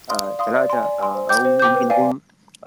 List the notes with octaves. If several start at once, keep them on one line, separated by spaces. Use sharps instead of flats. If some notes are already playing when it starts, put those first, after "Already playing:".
F5 C6 D#6
D5
F5 C6 D#6
D5
G#5 C6
D5
G#5 C6
C5
G5 D6 G6
C5
G5 D6 G6
B4
D5 F5 G#5